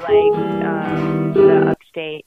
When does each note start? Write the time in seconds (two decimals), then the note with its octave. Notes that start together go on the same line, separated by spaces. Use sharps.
0.09 G#4
0.33 E3 G3 A#3
0.84 D#3 G3 B3 E4
1.35 D#3 G3 B3 E4 G4